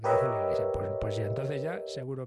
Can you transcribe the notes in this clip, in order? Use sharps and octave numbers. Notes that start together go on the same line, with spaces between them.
G4 A#4 B4 C#5 D#5 E5